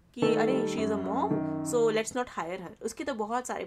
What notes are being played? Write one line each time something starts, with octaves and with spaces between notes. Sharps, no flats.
D#3 A3 A4
G3
F#2
F#2
D#3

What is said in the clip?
कि, अरे she is a mom so let's not hire her उसके तो बहुत सारे